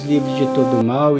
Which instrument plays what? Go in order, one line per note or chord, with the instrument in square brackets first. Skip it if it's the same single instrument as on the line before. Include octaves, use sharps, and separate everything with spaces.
[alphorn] C4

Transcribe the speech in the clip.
livre de todo mal